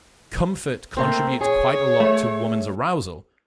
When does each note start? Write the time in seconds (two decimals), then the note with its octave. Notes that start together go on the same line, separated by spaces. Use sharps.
0.97 A3 A#3 C4
1.41 G#4 C#5
2.00 A3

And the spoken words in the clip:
comfort contributes quite a lot to woman's arousal,